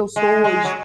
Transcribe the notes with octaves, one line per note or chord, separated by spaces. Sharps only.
G#3
G#3
F#3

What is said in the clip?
eu sou hoje.